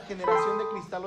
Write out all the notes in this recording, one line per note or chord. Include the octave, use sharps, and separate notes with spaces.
A4 G5 B5 C6 D#6